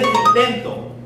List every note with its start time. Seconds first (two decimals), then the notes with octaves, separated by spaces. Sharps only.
0.04 C#6
0.14 A#5
0.25 D#6